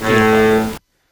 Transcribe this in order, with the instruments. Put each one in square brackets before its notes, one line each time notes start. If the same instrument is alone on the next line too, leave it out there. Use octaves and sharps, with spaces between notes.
[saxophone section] A2